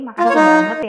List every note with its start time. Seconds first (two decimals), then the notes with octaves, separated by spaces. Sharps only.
0.19 F4
0.24 A#3
0.30 C#5
0.35 D#4